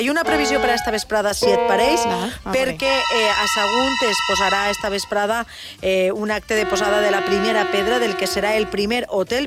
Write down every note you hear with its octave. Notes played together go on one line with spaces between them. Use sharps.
A3 F#5 G#5
A#3 B4
A#5 B5 E6
F4 F#4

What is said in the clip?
I una previsió per a esta vesprada, si et pareix, Clar, perquè eh, a Sagunt es posarà esta vesprada eh, un acte de posada de la primera pedra del que serà el primer hotel